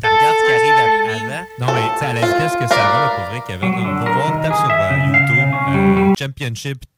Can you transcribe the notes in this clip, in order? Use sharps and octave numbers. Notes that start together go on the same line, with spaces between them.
A4
A4
F4
A#4 B4 D5 F5
F#3
D3
A#4
D#3
G#4
E5
C#3
F5
C#3
C#4
G3
G3